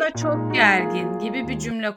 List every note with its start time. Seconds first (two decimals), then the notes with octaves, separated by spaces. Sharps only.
0.15 A#2
0.21 D#4
0.35 G#3
0.50 D#4 F#4
0.57 G#3
0.78 A#3 F4 G#4
1.00 F#3
1.22 A#3
1.43 D#2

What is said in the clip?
da çok gergin gibi bir cümle